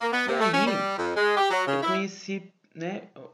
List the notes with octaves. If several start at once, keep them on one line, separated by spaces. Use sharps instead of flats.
A#3
B3
C3
A3
C#4
G3
F2
G#3
G4
F#3
C#3
E4